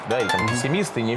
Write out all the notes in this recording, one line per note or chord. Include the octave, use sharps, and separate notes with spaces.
G5
F5
A5
C6
C#5